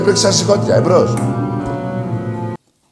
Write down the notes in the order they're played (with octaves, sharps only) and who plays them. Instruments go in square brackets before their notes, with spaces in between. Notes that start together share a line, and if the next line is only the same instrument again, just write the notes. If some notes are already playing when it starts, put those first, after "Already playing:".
Already playing: [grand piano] A2 [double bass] B3
[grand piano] A2
[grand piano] A#2 [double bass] A3
[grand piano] A#2
B2
[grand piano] C3 [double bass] G#3
[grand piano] A#2
B2
B2
[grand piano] C#3 [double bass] G3
[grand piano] D3
[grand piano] C#3 [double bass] F#3
[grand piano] B2
A#2
[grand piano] A2 [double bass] F3